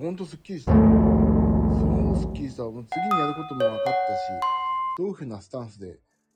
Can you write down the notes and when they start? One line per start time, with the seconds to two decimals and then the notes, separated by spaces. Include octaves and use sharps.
0.67 A#1 D#2 G#2 A3
2.92 F#5
3.11 D#6
3.60 C#5
3.86 F#5
4.42 C6